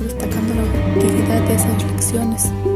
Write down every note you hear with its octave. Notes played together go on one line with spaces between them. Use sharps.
E2 G2 F#3 G#3 D#4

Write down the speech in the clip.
o destacando la utilidad de esas lecciones.